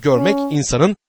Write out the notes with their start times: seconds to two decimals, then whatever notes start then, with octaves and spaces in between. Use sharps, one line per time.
0.13 C#4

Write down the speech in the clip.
görmek insanın